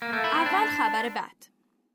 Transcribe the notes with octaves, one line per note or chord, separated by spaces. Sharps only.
A#3
A3
E4
C4
D4